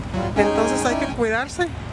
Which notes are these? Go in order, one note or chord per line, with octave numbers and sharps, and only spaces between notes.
F#3 G3 F4
G#3 C#4 D#4 G#4 G5 G#5
D#4 E4 D5